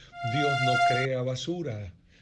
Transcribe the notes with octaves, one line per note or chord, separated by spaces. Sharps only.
F5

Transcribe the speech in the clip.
Dios no crea basura.